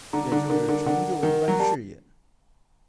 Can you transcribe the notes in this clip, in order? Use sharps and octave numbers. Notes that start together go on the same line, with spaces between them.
D3 A#5
D3
D3 A#4
D3
D3 F#5
D#3 A#4
F#3
G3 A5